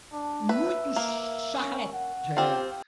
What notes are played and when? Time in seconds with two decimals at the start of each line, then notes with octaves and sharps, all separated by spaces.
0.13 D4
0.49 B4 E5
0.96 A#3
1.58 C#4
1.93 F#5
2.37 C4 F4 G4